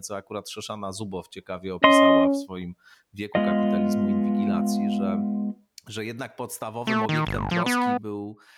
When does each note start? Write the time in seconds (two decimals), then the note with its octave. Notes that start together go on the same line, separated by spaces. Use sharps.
1.84 C#4 D#5 C6
3.35 G#3 B3 F4 D#5
6.87 A3
7.09 D#3
7.27 G1
7.51 F3
7.66 B3